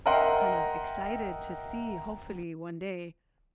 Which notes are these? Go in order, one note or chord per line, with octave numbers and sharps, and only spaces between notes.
A#4 D#5 E5 F#5 G5 C6